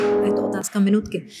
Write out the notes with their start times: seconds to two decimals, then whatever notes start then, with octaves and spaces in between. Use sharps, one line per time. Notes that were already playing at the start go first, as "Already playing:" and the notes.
Already playing: A2 G#3 B3 D4 G#4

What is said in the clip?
A je to otázka minutky.